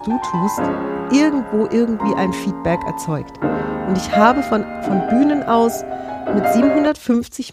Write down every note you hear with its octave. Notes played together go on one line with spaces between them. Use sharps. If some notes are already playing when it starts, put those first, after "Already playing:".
Already playing: D2 D4 G#5 A#5
G5 A5
C6
A5 B5
C#2 C#3 F3 G#3 C#4
C#3 F3 A#3 C#4 A#5 C6
A5 B5
D#2 D#3 G#3 C4 D#4
D#5 F5
C3 D#3 G#3 E5 F#5
G5
F#5
D#5 F5
E5 F#5
E5 F#5
E5 F#5
E5 F#5
F#5 G#5
C#2 B2 G3 C4 D#4 E5 F#5
D#5 F5
C#5 D#5